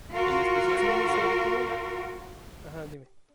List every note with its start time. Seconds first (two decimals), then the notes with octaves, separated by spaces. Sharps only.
0.12 F4 F#4 A#4